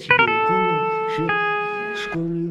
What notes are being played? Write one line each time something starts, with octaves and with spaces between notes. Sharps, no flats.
B4
A#4
A4
G#4